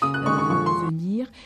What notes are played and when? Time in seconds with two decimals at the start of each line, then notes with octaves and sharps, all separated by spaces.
0.02 C#3 D#6
0.14 F#6
0.26 G#3 C#6
0.38 C#6
0.50 F3 C#6
0.66 C6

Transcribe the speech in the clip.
euh, venir,